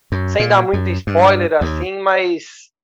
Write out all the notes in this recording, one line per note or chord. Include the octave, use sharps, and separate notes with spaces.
F#2
A#2
F#2
G2
D#2